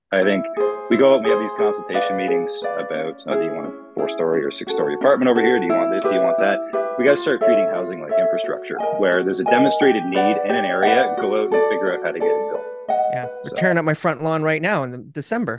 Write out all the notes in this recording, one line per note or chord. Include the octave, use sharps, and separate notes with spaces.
E4
G#4 C5
E4
G#4 C5
G#4
B4 D5 F5
G#4
B4 D5 F5
C#4
E4 G#4
C#4
E4 G#4
C#4
F#4 A4
C#4
F#4 A4
E4
G4 B4 E5
E4
G4 B4 E5
F4
A4 C#5 E5
F4
A4 C#5 E5
F#4
A#4 D#5 G#5
F#4
A#4 D#5 G#5
G4
B4 D5 F#5
G4
B4 D5 F#5
F#4
A4 D5
F#4
A4 D5
B4
D#5 F#5
B4
D#5 F#5